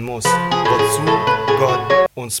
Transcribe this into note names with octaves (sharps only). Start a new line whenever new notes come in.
F3 B4
G#4
A2
G#4
A2 A4
B4
A2 G#4
F#4
F#3 C#5